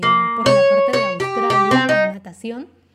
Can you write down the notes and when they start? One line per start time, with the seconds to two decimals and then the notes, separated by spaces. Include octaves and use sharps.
0.03 A#3
0.46 C#5
0.93 C#5
1.20 G4
1.50 G4
1.71 C4
1.89 D#4